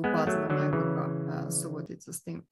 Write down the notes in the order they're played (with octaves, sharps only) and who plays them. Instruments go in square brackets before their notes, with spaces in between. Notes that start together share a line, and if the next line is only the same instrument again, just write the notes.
[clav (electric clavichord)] G#3 B3
F#3 A3
D3 F#3
C#3 E3